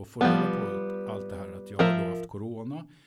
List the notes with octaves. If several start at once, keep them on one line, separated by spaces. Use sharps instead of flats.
F3 G3 B3
F3 A#4 E5